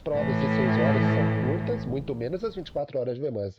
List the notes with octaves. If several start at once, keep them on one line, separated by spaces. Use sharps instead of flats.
A2 E3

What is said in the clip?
provas de seis horas são curtas, muito menos as 24 horas de Le Mans.